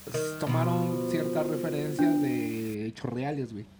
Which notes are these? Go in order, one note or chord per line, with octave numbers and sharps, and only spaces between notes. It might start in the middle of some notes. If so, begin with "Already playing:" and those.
D#3
B2 F3
D4